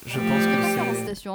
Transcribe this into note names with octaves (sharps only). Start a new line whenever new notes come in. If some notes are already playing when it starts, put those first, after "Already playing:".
A2 F3 G3 G4